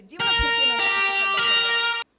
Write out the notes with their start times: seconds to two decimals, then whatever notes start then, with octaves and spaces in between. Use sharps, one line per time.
0.20 A#4
0.79 G4
1.37 A#4